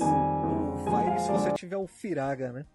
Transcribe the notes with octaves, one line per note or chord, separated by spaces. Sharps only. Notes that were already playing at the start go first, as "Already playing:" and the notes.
F2 D#3 G3 G#5
F2 D3 G#3
A#2 F3 G#3 G#5
F5
D3 F3 G#3 D5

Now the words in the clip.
o, o Fire se você tiver o Firaga, né?